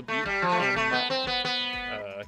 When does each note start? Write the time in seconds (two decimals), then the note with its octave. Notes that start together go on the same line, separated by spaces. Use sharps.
0.08 A3
0.26 G3
0.42 F3
0.52 A3
0.60 G3
0.76 A3
0.93 B3
1.10 C4
1.27 B3
1.45 B3